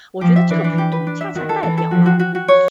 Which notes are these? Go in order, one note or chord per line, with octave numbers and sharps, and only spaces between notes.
F3 G4
E5
E3 D4
D4
G4
B4
D4
E5
D#3 F#4
A4
E3 A4
A4
F3 F#4
F#4
F#4
F#4
C#5